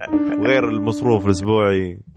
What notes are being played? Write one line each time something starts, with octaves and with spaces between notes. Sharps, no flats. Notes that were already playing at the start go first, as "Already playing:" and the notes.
D#4
D4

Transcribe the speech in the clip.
وغير المصروف الأسبوعي.